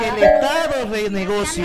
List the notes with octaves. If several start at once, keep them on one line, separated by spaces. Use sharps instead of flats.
D4 D5 D#5 F5 F#5 G#5
E5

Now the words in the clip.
Que el Estado renegocie.